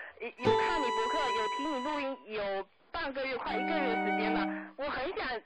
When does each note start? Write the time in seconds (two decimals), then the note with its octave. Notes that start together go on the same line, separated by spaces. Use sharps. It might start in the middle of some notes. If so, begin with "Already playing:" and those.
0.45 G4 A4 B5
3.49 G3 D#4 F#5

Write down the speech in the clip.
呃有看你博客，有听你录音，有半个月快一个月时间了，我很想